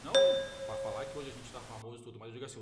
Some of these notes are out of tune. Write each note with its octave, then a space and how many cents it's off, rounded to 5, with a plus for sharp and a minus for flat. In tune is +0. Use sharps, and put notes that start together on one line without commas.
C#5 -40